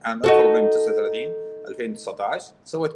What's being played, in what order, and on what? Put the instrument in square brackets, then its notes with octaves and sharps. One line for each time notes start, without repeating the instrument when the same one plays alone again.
[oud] D#4 F#4 A4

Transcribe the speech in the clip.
عام 1439 2019 سويت